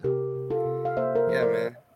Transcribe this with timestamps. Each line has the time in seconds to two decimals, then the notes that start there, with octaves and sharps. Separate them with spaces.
0.04 C3 G4 A#4
0.35 C3
0.50 F4 A4
0.66 C3
0.85 F5
0.96 A#3 C5 E5
1.15 A#4
1.27 F3 C5
1.42 A#4 D5